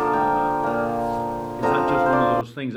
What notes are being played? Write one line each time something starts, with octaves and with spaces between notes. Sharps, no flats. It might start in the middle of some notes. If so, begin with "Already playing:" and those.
Already playing: D3 F3 A#3 A#4 D5
G5
A#2 A#3
D3 F3 C4 A#5
F5
C5
D5